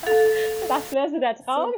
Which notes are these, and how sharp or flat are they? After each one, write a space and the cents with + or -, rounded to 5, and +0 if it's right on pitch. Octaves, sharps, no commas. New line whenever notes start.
A4 -5 F5 +20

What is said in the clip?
Das wäre so der Traum.